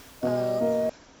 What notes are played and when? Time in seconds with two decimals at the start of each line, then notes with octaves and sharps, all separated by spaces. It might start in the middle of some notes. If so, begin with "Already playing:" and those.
0.22 B2 D#5
0.61 A#3